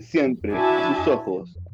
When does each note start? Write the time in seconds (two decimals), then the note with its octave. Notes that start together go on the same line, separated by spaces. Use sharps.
0.50 D4 E4 F#4 E5 G#5 A5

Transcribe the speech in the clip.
siempre a sus ojos